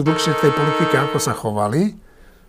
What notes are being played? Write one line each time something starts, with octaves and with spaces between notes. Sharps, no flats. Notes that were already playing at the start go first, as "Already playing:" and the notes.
D#3 D#4 A4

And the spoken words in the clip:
dlhšie v tej politike, ako sa chovali,